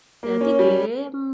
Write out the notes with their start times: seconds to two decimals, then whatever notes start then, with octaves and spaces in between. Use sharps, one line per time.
0.23 A#3
0.41 C#4
0.59 G3